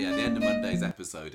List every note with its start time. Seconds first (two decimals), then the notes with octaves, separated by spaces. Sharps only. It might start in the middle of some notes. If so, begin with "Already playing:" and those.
Already playing: C#4
0.11 D5
0.27 A#3
0.41 D#5
0.73 F3